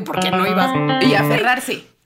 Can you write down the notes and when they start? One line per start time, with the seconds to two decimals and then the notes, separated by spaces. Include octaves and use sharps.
0.17 F#3
0.33 F#3
0.47 F#3
0.61 C4
0.75 D3
0.89 C4
1.04 D3
1.18 D3